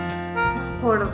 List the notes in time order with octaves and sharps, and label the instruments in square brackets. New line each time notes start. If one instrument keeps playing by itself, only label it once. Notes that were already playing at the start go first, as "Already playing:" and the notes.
Already playing: [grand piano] F3
[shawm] A#4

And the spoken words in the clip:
Por